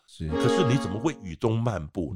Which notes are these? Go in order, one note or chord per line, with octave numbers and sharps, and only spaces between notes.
A#3 C#4 G#4